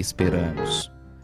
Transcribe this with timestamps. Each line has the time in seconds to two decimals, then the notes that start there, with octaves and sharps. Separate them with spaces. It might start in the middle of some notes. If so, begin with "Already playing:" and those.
0.20 F#2 D#3 F#3 A#3 G4
0.57 D#3 F#3 A#3 G#4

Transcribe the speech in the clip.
esperamos.